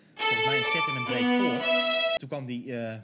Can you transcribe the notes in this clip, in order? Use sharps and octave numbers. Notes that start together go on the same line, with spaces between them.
A4
D6
B3
E5